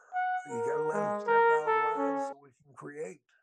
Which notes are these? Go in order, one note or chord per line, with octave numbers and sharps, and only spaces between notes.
F#5
A#4
G#3
A#4
A4
C#4